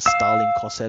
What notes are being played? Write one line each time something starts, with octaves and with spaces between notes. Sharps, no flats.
F5 E6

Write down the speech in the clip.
Starling Corsair